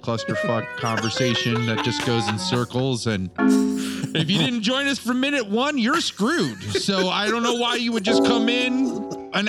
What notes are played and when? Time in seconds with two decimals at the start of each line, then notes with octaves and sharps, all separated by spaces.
0.17 C#5
0.34 D#5
0.56 B4
0.81 A4
0.97 D#3
1.14 C5
1.28 F#4
1.50 A4
1.76 D4
2.01 A#2
2.37 F#3
3.38 G#3 C4 E4 G#4
8.07 C#4 G4 B4 E5 G5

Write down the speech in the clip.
clusterfuck conversation that just goes in circles. And if you didn't join us for minute one, you're screwed. So I don't know why you would just come in an